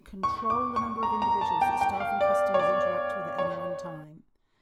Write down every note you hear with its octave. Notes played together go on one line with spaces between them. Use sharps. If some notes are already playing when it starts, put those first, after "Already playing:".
C#6
D6
C#6
A#5
A#5
A5
G5
G5
F5
D5
C#5
D5
C#5